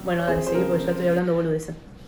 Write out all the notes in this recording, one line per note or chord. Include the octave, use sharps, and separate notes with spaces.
C#5
F2 G#4 C5
C5
C#3 F3 A#4
F2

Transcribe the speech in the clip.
Bueno, dale, seguí, porque ya estoy hablando boludeces.